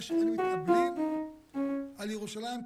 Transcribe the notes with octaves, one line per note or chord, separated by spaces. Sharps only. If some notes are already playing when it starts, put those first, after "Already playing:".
E4
F#4
F4
D#4
C#4